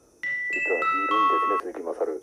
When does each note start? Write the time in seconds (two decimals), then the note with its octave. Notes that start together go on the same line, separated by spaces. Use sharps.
0.23 B6
0.53 E7
0.82 E6
1.11 C#6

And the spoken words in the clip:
実はいるんですね、鈴木勝。